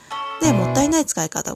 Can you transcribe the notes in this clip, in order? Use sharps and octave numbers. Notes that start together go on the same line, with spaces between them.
C#4 A4
B2 D4 E4 C5 G#5 D6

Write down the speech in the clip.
で、もったいない使い方。